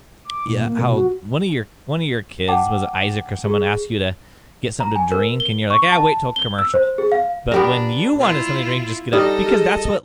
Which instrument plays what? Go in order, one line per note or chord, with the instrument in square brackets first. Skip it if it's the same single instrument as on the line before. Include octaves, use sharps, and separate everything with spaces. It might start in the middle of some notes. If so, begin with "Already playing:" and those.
[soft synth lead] D6
A#2
A#3
B2
F#4
[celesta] F#5 G5 A5 D6
G#4
A#5
G#5
A#4
G7
C#6
A5
G7
E6
C5
G#4
F5
[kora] B3 G4 A#4 [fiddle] D4
[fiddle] E4 F4
[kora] G3 D#4 [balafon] G4 [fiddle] A4 D#5
[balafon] G4 G#4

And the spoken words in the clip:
yeah how one of your one of your kids was it Isaac or someone asked you to get something to drink and you're like ah wait till commercial. But when you wanted something to drink, you just get up because that's what